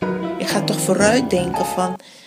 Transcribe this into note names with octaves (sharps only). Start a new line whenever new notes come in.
F#3 D#4 A#4 B4
E4 F4 E5
D#3 F3 C4 D4
E2 A#2 C#3 E3 G3 B3
C#2 F#4
A4 C#5 D#5 F5 G#5 A5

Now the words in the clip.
Je gaat toch vooruit denken van